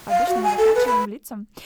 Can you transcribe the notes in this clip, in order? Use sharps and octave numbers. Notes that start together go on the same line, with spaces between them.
F5
F#4
G#5
A4
B4
B5